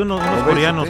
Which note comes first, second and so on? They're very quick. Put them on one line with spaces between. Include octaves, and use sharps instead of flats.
G#3 A4 B3 C#4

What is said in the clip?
uno- unos ¿O BST? coreanos